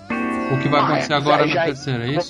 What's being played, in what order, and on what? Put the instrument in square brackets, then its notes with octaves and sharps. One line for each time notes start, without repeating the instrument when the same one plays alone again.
[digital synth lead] A#3 [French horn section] C4 E4 [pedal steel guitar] D4 F#4 G4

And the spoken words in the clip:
O que vai Ah, acontecer é, agora já- terceiro, é isso?